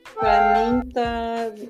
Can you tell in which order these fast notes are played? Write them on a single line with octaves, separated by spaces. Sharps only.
A4 G5 A5 F5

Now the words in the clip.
para mim tá.